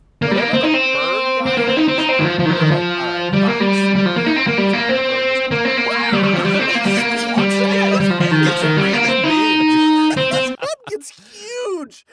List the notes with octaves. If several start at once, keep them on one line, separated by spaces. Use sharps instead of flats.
A#3
G3
A#3
C4
D#4
C4
C4
A#3
C4
D#4
C4
D#4
C4
D#3
F3
F3
D#3
F3
D#3
F3
G3
A#3
G3
G3
F3
A#3
D#4
C4
A#3
G3
A#3
C4
A#3
C4
A#3
G3
G3
F3
G3
C4
A#3
G3
A#3
G3
G3
F3
F3
D#3
F3
D#3
G3
A#3
C4
D#4
C4
C4